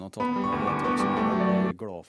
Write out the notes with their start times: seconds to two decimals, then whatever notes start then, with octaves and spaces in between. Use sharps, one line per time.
0.20 B3 B5
0.36 G3
0.44 C#6
0.52 D2
0.58 C#6
0.67 D3 D6
0.84 B3 C#6
1.00 G3 D6
1.16 A3 C#6
1.32 F#3
1.40 D5